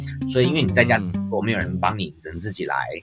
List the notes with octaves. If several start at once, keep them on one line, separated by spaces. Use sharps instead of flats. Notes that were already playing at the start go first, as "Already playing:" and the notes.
Already playing: E2 C#3
C4
F3
E3
G2 F3
G3
F2 C3